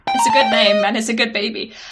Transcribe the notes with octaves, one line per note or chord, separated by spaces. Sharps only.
G5
A#5
A5
G5
D#5